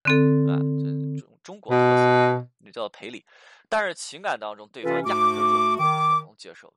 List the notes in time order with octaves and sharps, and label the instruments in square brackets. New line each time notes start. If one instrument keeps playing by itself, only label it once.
[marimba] D3 C4 A4
[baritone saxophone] B2
[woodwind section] C3 E3 C#4 F4 A4 B4
G#2 A3 F#4 D6
D#3 D6